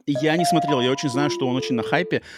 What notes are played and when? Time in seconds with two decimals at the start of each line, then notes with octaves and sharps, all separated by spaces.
0.15 D#5
0.39 F5
0.68 B5
1.14 F4
1.58 A4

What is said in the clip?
Я не смотрел, я очень знаю, что он очень на хайпе.